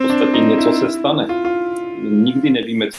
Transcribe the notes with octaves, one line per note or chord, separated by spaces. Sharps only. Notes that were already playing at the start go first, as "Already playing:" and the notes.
Already playing: C4
D4
D#4
E4
F4
F4